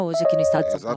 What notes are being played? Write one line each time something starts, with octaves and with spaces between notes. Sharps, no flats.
E5
C#5 D#5